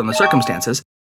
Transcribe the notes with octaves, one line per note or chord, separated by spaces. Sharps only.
D#5 G5 A5 C#6 D#6